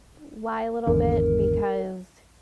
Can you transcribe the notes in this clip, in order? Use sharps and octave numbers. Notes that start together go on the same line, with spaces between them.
G#1 E2 D3 A#4